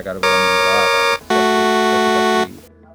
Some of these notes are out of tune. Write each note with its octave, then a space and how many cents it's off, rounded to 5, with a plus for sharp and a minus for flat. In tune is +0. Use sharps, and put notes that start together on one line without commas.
A#4 +0 C#5 +0 D6 +35
A3 +0 F#4 +0